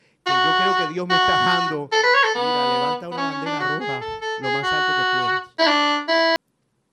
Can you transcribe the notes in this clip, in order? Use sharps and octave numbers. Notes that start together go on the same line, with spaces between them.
F#4
F#4
A4
B4
C#5
A4
B3
B3
C#4
C#4
D4
F#4
G#4
A4
A4
G#4
F#4
E4
D4
E4